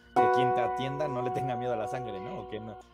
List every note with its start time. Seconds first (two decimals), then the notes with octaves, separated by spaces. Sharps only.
0.16 F#4 B4 F#5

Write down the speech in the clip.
Que quien te atienda no le tenga miedo a la sangre, ¿no? O que no